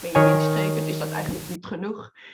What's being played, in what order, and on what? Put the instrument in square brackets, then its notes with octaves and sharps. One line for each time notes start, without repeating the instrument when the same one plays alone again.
[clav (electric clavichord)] D#3 C#5 G#5